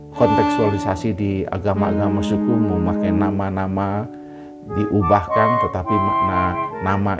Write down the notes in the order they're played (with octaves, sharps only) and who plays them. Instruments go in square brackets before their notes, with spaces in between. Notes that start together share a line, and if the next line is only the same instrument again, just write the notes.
[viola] D4 A5
[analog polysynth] G#3 D#4
[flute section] G#4
F#5 A5 D6
D#5 F#5 C6 C#6
E4 G5 C6
A#4 A5